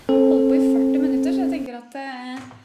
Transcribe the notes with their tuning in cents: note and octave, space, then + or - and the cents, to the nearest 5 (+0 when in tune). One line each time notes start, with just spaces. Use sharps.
C4 +35 A4 +0